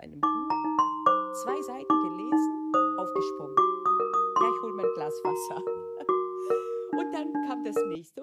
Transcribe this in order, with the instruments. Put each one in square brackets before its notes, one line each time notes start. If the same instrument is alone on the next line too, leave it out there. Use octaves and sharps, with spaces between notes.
[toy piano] D#4 D6
A#5
D#4
C6
C5 D6
G4
D#4 D6
D#4
C5 D#6
G4
F#4 D6
D#6
A#4
D#6
C6
F#4 D6
A#4
F#4 A#5
A#4
F#4 D6
A#4
D4
D4
A#4